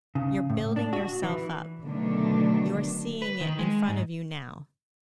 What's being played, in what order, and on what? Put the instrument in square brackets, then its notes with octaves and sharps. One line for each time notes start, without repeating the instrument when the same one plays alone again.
[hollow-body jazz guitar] C#3
A2
D4
F#4
E3
[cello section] B2 D3 D#3 F#3 A3 D4
[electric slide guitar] B4
D#3
G#3
G#2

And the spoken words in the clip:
You're building yourself up. You're seeing it in front of you now.